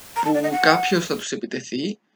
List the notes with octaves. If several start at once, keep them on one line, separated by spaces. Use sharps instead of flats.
A#5
A5
D5
D#5
F#5